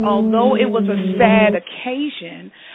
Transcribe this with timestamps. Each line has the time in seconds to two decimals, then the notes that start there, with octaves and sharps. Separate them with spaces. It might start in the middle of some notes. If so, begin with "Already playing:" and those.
Already playing: A3
0.38 G#3
0.76 G3
0.94 F#3
1.13 G#3
1.22 G3
1.33 G#3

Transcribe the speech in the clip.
Although it was a sad occasion,